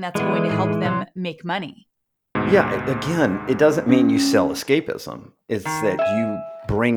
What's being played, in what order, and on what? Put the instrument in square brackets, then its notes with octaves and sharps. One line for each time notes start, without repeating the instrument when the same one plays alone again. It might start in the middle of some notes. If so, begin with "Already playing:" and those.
[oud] D3 B3 [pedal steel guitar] E3 G#3
[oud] D#2 A2 G#4
E2 C3 F#3
[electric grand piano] D2 G#2 B2
[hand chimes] C#4
[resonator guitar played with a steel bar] D#3
E5 G#5